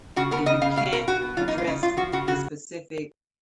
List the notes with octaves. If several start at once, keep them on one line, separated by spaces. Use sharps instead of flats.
C#3 F#4
B3 A#4
C#3 D#5
C#3 F5
B2 F5
B2 A#4
B2 F#4
B3
F#3 F4
D#4
A#3
F4
C#3 D#4
F#3 F4
F3 F#4
C#3 F#4
C#3 F#4